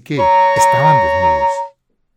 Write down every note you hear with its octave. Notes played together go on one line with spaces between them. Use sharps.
C#5 A#5